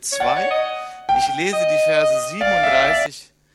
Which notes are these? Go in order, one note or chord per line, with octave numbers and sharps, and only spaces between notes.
C#5
D5 F#5
C#5
D#5
G5
D#5
D5 F5
F5
E5
E5
E5